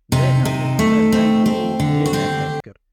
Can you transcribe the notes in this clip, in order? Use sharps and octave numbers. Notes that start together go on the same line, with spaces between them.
C3 D#4
C3
A3
C4
C4
D3
F#4
C4 G4